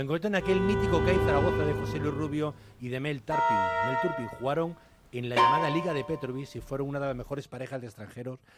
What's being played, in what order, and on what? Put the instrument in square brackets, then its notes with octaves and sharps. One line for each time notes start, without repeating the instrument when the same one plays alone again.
[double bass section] A1 D#2 G#2 [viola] G4 B4
[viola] A#4 E5 [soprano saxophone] A#5
[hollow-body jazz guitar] C#5 D5 F#5 A#5 C6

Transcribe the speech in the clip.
En concreto en aquel mítico CAI Zaragoza de José Luis Rubio y de Mel Turpin. Mel Turpin jugaron en la llamada Liga de Petrovic y fueron una de las mejores parejas de extranjeros